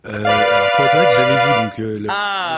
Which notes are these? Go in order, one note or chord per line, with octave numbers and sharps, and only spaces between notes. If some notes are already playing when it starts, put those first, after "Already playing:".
B4 D5 F5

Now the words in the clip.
Euh, alors pour être honnête, je l'avais vu, donc euh, le, Ah.